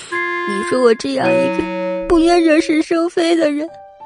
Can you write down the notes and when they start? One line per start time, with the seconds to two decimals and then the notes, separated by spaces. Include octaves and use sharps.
0.12 F4 G#6 C7
1.22 F#3 E4 C#5 D#7